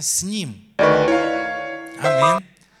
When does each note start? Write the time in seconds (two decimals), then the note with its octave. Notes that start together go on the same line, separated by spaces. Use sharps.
0.79 D2 D#3 B4 D5 D#5 C#6
1.08 E4 C#5 F5
2.04 C5 E5
2.22 B5 D6 D#6